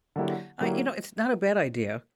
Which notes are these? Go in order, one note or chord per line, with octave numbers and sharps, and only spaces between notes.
D3 F#3 A#3 E4 G4
D3 F#3 A#3 E4 G4